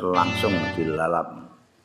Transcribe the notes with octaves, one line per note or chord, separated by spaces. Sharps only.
F#2 A2 D4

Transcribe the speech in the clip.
langsung dilalap